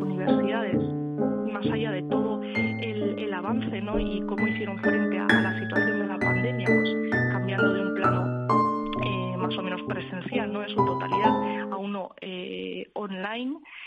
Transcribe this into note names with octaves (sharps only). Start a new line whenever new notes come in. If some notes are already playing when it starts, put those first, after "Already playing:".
Already playing: D3
G#3 C4
D3
G#3 C4
D3
G#3 C4
A2 C7
G#3 D4
A2
G#3 D4
A2 B6
G#3 D4 A6
A2 G#6
G#3 D4 A6
B2 B6
A3 D4 B6
B2 A6
A3 D4 F6
B2 E6
A3 D4 C6
B2
A3 D4
C3
G#3 C4
C3 B5
B5
G#3 C4 A5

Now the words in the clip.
universidades más allá de todo el, el avance ¿no? y cómo hicieron frente a, la situación de la pandemia, pues cambiando de un plano eh, más o menos presencial ¿no? en su totalidad a uno eh, online,